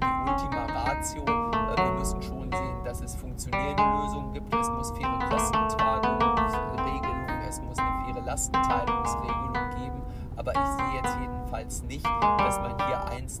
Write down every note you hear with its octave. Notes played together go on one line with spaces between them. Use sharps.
C4
C#4
D#4
D#4
D#4
A#3
A3
F#3
F#3
G3
G#3
A#3
C4
B3
A3
A#3
A3
A3
B3
A#3
A3
B3
C4
F4
D#4
C4
C4
B3
A#3
G#3
A#3
B3
C#4
C4
B3
A#3
G#3
G3
G3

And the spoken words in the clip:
die Ultima Ratio. Äh, wir müssen schon sehen, dass es funktionierende Lösungen gibt. Es muss faire Kostentragungsregelungen, es muss eine faire Lastenteilungsregelung geben. Aber ich sehe jetzt jedenfalls nicht, dass man hier eins